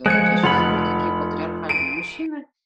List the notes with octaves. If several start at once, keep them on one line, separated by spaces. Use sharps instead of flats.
F3 G#3 F#6 G#6 C#7
F1 F4 F#5 B5
D7 D#7